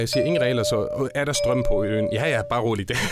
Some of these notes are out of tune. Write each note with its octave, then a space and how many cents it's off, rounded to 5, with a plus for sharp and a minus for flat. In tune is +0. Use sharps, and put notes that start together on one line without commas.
D5 +35
D5 -20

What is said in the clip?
Jeg siger, ingen regler, så er der strøm på øen? Ja, ja, bare roligt.